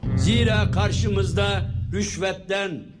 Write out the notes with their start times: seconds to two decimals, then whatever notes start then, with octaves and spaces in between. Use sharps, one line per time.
0.03 F1 A#1 F#2 C3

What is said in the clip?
Zira karşımızda rüşvetten,